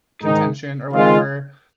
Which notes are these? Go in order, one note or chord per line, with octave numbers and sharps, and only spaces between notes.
G#2 D#3 G#3 D#4
D#3 G#3 C4 F4